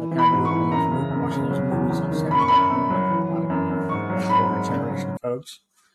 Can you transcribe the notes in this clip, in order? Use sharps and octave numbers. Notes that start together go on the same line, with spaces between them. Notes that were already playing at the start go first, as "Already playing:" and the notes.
Already playing: E3
E3
B5
G#2
C#6
E3
F#2 A#5
C#3
F#2
C#3
F#3
E2
E2
D#3
F#2 B5
C#6
F#2 B5
F#2
F#3
E3
E3
F#2
F#2
G#2 C#6
F#3
G#2 B5
G#2
C#3
F#3